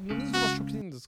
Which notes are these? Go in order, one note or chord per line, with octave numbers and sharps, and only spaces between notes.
C#2 C#3
F#4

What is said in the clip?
noch nie sowas Schockierendes